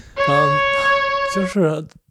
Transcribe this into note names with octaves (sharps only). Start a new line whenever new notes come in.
C#5